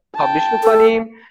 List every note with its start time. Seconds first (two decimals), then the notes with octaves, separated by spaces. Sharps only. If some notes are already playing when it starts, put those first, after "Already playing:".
0.15 G5 A5
0.63 A4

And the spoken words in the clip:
پابلیش می‌کنیم